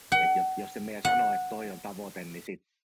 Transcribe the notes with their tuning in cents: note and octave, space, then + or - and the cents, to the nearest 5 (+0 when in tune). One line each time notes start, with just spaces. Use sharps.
F#5 +30
F#5 -10